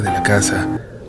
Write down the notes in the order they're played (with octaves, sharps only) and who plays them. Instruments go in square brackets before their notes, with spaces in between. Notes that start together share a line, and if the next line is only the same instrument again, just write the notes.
[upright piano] F2 G5
D#3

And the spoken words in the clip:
de la casa,